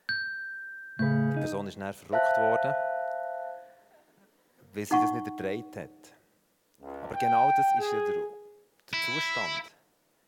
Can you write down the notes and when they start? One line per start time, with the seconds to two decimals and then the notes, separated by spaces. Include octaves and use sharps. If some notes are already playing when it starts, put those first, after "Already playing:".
0.09 G6
0.99 A2 C#3 B4 G6
1.37 D#4
2.12 C5 E5 F5 A5 F#6
4.91 D#4 F#5 C#6
6.80 C#2
7.13 G5
7.79 G#4
8.93 E4